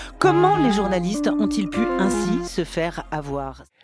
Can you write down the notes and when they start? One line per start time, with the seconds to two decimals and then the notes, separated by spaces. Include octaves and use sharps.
0.23 D3 G#4
0.38 D#3
0.54 D#3
0.68 G3
0.83 F3
1.14 D4
1.74 D4 F4
1.89 C4
2.05 B3
2.14 G#3
2.25 F3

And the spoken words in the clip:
Comment les journalistes ont-ils pu ainsi se faire avoir?